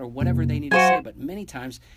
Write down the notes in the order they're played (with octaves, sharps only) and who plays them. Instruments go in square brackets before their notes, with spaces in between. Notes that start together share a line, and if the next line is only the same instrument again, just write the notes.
[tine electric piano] F2 C3 A#3
[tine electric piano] F#3 F5 [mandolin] F#4 C5 G#5